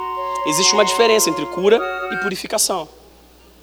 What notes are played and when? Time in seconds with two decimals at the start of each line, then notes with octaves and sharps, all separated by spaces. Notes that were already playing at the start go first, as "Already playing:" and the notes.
Already playing: F#4 A#5 C6
0.16 C#5
0.39 C#5
0.62 F#4
0.85 C#5
1.09 F4
1.32 C#5
1.55 C#5
1.77 F#4 D#6 F6
2.00 F#4
2.08 F6 G6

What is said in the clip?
Existe uma diferença entre cura e purificação.